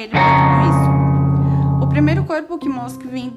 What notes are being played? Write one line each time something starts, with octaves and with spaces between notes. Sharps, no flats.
F2 C#3 F#4 C#5 A#5